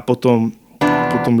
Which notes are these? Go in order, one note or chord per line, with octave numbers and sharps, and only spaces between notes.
E2 C3 F3 B3 D4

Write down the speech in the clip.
potom potom